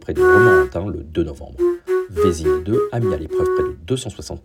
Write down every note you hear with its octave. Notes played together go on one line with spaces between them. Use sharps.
F#4
F4
F#4
G#4
F#4
G#4
F#4
F#4